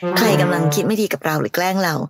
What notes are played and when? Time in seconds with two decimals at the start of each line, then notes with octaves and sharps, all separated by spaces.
0.02 F3
0.11 F#3
0.20 A3
0.29 D3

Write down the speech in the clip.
ใครกำลังคิดไม่ดีกับเราหรือแกล้งเรา